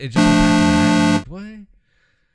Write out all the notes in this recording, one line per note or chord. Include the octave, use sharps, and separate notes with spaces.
F3 A3 D4